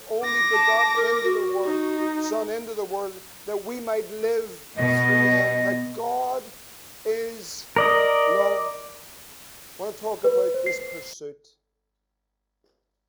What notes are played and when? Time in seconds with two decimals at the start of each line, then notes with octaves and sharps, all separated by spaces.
0.23 D6 A#6
0.53 A5
0.96 A#4
1.24 F#4
1.66 D#4
4.77 B2 D#5
7.76 A#4 D5 D#5
10.24 B4
10.54 C5
10.66 C7